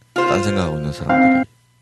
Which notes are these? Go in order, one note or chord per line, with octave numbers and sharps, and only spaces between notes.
F4 C5
C4 F5